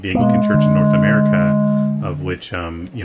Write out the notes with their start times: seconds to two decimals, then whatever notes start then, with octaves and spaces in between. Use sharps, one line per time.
0.15 B2 G#3 A#3 B3
0.54 D3